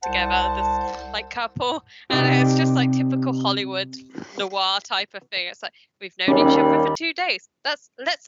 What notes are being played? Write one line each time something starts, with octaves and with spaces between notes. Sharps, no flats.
C2 C5 F#5 A5
C3 D4 D#4 G4
D#2 G3 C#4 D5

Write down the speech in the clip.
together this like couple and it's just like typical hollywood noir type of thing it's like we've known each other for two days that's let's